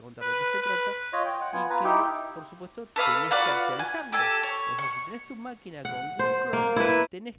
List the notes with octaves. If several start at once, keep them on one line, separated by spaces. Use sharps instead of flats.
B4
B4
F4 C#5 D#5
G5
F#5
B3 F4 G#5
F4 B4 A#5
D#4 E4 G4 G5
A4 B4 F5 D#6
F4 F#4 B4 D5
G#5
G4 A4 G#5
C#5
C#6
F#5
C5
A#3
E4 B4